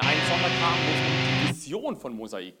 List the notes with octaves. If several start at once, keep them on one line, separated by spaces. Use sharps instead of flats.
C3 F#3